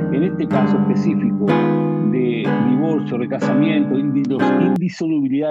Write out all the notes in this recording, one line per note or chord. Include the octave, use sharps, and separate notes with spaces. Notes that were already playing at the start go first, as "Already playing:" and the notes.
Already playing: F2 D#3 G#3 D4
G2 D3 G#3
D#3 G#3 B3 F4 G#4
D3 G#3 B3
D3 G#3 B3 D4
C3 G3 D4 F4 G#4